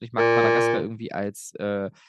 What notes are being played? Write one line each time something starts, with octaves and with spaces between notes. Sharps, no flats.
A#2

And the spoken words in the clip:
Und ich mag Madagaskar irgendwie als äh,